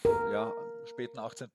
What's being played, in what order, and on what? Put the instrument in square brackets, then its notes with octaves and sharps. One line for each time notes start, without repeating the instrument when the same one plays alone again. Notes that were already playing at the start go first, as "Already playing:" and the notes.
[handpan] A#4